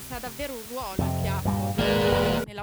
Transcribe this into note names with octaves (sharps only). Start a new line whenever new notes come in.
F2 C3
G2 A#2 G3
G#1 G#3 A#3 A#4 B4 D5
E1